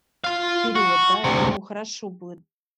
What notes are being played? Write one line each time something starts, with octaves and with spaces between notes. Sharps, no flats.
F4 F5
F#4
D2 C3